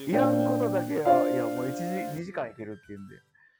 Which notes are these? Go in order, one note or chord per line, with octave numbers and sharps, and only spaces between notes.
A#2 C#4 D4 C5 G5
D4 F4 C5 F5